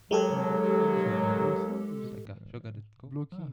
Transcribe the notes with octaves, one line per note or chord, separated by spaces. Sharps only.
D#2 F#3 G#3 G4 A4